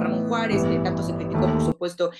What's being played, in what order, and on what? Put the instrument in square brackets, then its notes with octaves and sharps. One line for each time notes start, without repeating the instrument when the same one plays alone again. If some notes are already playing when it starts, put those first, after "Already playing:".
Already playing: [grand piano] A2 E3 B3 D#4
A1 G2 E3 B3
D#2 D#3 A3